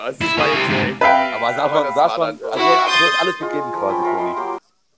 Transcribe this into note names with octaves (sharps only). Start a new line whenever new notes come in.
E4
C#4 G#4
C3 E4
G#2 C3
B4 E5 F5 G5
E4 F#4
C6 D#6 G6 A6
F4 G#4 D#5
F3 A#4
C#5 G5 G#5 B5
F4 A#4 E5
D#5 B5 C6
F#3 A#3 G4 C6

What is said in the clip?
Also es war jetzt nicht irgendwie. Aber, das sah war schon, dann so, also, ja, du hast alles gegeben quasi, Toni.